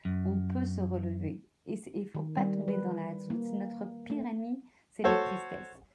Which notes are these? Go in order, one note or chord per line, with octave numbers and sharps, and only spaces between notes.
F#2
D#3
G3
B4
A#3
A3
F#4 A4 C5 C#5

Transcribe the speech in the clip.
on peut se relever. Et il ne faut pas tomber dans la Hatzout. Notre pire ennemi, c'est la tristesse.